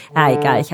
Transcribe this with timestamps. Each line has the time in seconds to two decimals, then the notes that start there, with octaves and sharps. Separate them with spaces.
0.12 D3